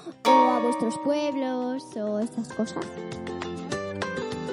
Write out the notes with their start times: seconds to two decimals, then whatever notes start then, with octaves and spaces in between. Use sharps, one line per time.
0.25 D#4 C#5 D5 D6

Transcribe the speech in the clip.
o a vuestros pueblos, o estas cosas.